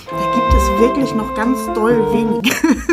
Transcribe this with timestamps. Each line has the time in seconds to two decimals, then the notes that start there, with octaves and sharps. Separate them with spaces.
0.11 E3 C5
0.34 A#3
0.56 G3
0.78 E4
1.00 D3 C5
1.23 C4
1.45 A3
1.67 F4
1.90 D3 A#4
2.12 A#3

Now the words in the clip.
da gibt es wirklich noch ganz doll wenige.